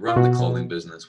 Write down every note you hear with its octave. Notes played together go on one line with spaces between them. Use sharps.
F4
B2 F#4
B2